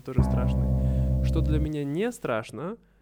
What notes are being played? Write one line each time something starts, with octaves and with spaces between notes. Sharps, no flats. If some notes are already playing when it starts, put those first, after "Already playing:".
C2 B2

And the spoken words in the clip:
тоже страшны. Что для меня не страшно,